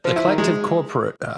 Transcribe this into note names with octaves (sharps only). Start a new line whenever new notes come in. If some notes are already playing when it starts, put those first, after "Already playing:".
F3
E4
D#3
G#3